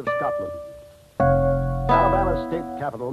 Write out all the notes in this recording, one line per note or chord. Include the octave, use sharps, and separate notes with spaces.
D5
F1 C#5 F5 F#5
B3 E4 E5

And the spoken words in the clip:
of Scotland. Alabama's state capital,